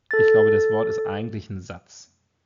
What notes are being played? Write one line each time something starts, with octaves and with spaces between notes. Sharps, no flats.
A4 A6